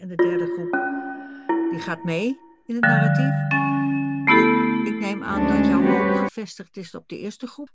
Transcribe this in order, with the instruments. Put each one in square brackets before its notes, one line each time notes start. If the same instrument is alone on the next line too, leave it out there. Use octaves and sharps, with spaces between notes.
[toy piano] F4
C#4
E4
[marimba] D3 F3 G3
C#4 G#5 A6
A3 B3 E4 G4 A4
[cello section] D2 G#3 C#4 D4
G3 C4 F#4 G4 B4 C#5